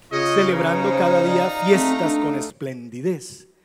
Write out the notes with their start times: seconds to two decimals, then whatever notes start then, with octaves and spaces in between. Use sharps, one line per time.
0.12 C#3 F4 C#5 D#5
0.50 D#4 B4 F5 A#5
0.85 C5
1.28 D5
1.72 A3 C4
2.01 A3 D4